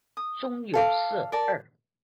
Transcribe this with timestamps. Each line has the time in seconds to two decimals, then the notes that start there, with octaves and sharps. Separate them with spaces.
0.17 D#6
0.74 A4 F5 D6
1.32 A#4 D5 A5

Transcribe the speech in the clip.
中有色二